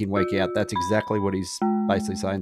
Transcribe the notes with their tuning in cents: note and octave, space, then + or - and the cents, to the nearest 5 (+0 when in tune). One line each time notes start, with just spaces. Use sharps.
F4 +40
B5 -5
G#3 +30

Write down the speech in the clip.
in week out. That's exactly what he's basically saying